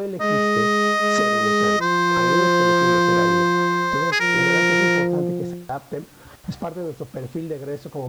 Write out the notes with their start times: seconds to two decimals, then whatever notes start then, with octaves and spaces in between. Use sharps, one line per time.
0.21 G#3 D#5
1.01 G#3
1.41 G#3
1.80 F3 C5
4.12 G#4
4.20 F3 A#4